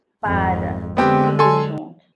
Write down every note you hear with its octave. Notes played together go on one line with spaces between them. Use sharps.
G#1 F2
D3 G#3 B3 C4 G4
A4 G#5 C6